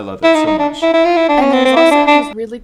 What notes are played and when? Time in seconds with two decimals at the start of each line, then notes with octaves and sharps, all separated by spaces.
0.24 E4
0.35 D#4
0.47 D#4
0.59 D4
0.82 E4
0.94 E4
1.05 F4
1.17 E4
1.29 D4
1.41 C#4
1.53 C4
1.65 C4
1.76 E4
1.91 D4
2.07 D4